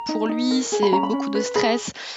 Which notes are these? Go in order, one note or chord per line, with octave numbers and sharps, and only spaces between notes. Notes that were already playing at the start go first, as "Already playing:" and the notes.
Already playing: A#5
D#4
D#4
A#4
G#4
B5
C#4 A#5
B5
C#4
B4
G#4 B5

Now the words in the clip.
pour lui, c'est beaucoup de stress.